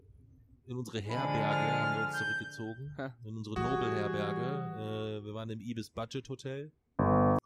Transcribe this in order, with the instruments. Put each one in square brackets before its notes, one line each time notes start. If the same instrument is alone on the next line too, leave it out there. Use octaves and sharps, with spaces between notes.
[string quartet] D3 F3 G#3 [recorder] B5
[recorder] F6
G6
[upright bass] E3 [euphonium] G3 [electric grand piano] F#4 [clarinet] G#4
[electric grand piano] G1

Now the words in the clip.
äh, in unsere Herberge haben wir uns zurückgezogen, Ha. in unsere Nobelherberge. Äh, wir waren im Ibis Budget Hotel.